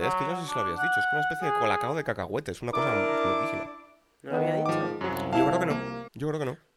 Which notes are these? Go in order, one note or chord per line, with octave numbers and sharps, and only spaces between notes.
F#3
D4
F#5
G#4
D4 E4 A#4 D6
D#3 B3
G#2 F3 D6
C2 F#2 F3 F#3
E4 F5 A5
A#3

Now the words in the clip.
¿eh? Es que yo no sé si lo habías dicho. Es como una especie de colacao de cacahuete. Es una cosa loquísima. ¿No lo había dicho? Yo creo que no. Yo creo que no.